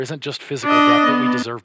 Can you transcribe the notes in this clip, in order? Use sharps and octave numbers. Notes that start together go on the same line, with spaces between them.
D4 D#5
B3